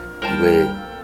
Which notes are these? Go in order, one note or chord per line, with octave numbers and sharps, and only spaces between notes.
G3 A#4 C5 G5 A5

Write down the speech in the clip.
一位